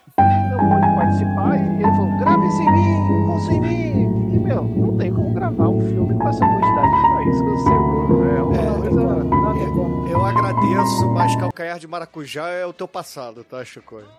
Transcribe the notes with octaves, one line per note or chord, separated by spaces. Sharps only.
G1 G5
G2 E3 G#3 G#5
G5
G#5
G1 G#5
G2 E3 G#3
G1 A5
G2 E3 G#3 B5
G1 A#5
G2 E3 G#3
A#1
A2 F#3
A#1
A2 F#3
A#1
A2 F#3
A#1
G#5
A2 F#3 A5
B5
D2 A#5
B5
A#5
C3 F3 A#3
D2 B5
C3 F3 A#3
D2
C3 F3 A#3
D2 B5
C3 F3 A#3
A#2 B5
C6
G3 C4 B5
A#5
A#2 A#5
A5